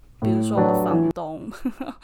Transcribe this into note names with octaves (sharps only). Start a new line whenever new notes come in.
A2
F#3 D4 B4
E3